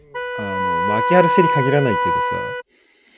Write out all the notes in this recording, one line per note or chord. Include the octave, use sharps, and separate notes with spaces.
B4 B5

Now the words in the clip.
あの、まあ、秋春製に限らないけどさ、